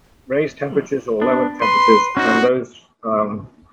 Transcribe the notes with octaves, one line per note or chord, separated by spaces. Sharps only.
B3 D4
B4 C6
C#4 D#4 F#4 C5